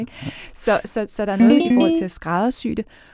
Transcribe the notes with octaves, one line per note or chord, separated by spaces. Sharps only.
A#3
D4
F4
B3
E4